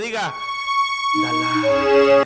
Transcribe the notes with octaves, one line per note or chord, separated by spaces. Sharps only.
C#6
D#4
C#4 G#4 C#5 E7